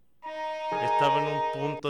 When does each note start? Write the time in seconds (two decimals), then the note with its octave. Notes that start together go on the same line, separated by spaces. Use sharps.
0.25 D#4 A#5
0.72 G#4 A#4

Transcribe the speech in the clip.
Estaba en un punto